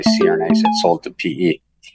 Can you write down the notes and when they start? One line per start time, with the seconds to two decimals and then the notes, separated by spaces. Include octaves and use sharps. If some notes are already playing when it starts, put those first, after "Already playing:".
0.06 A3
0.21 G4
0.50 A3
0.65 G#5